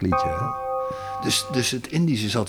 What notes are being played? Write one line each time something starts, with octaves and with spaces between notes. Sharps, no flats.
C5 G5 C#6 D#6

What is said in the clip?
liedje. Hè? Dus, dus het Indische zat